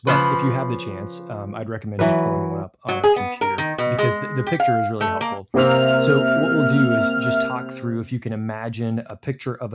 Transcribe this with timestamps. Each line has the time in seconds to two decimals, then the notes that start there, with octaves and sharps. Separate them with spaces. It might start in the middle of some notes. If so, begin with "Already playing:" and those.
0.07 C#3 F3 B4
1.99 E3 F#3 B4
2.88 F#3
3.04 G#4
3.16 B3
3.41 A#4
3.58 D#3
3.78 B2
3.99 G#3
4.47 G4
4.60 F5
5.01 A3
5.21 A#3
5.54 C3 A#3 C4 E5 F6